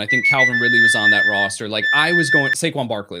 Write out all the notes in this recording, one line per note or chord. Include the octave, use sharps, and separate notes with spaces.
B6
C#7
B6
A6
A6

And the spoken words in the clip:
I think Calvin Ridley was on that roster. Like I was going Saquon Barkley.